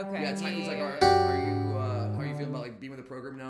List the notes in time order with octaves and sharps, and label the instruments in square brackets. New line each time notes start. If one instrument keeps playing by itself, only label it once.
[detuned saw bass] G3
[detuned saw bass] F#2 [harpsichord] F#4 G4 D5
[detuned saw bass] G#2
D3